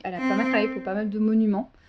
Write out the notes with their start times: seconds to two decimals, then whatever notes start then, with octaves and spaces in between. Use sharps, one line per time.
0.17 C4